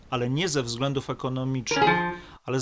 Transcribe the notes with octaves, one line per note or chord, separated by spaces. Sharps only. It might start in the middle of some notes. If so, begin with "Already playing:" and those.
A#4
C#4
G#4
F3